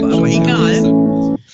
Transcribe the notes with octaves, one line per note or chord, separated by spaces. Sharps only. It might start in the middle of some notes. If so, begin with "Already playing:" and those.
Already playing: A3 C#4
E3
E3
A3
C#4
C#4